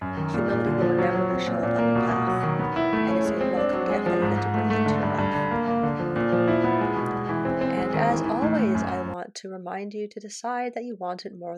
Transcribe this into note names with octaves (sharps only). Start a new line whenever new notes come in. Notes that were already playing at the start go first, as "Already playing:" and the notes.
F#2
D#3
A#2
A#2
D3
F3
F#3
F#3
C4
A#2
A#2
A#3
B2
B2
F#3
D#3
B3
E4
A3
C#4
G#3
C4
D4
F#3
G#3
F3
G#2
G#2
A3
A3
D3
G2
G2
D3
A#3
A#3
D3
F3
A#2
F3
E4
B3
G#3
B2
G#3
E3
C4
C4
G#3
D#3
E3
E3
A2
A2
F#2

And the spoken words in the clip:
humility will inevitably show up on your path, and it's a welcome gift that you get to bring into your life. And as always, I want to remind you to decide that you want it more